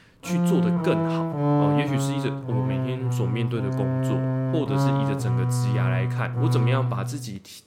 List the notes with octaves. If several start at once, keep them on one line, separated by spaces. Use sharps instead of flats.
F3
E3
D3
C#3
C3
B2
C3
C#3
B2
B2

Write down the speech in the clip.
去做得更好。哦，也许是依着我每天所面对的工作，或者是依着整个职涯来看，我怎么样把自己